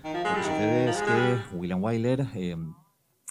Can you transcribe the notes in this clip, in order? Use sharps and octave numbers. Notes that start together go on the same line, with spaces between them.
D#3
F3
G#3
G3
D#3
F3
G#3
G#3
G3